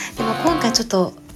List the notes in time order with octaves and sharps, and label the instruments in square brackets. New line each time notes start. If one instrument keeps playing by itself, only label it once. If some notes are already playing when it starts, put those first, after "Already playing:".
[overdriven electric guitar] C#3 F4 [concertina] C4 C5 C#5 [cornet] F#4